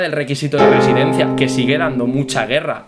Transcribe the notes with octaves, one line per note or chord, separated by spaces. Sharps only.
C3 G#3 F4 A4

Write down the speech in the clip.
del requisito de residencia, que sigue dando mucha guerra.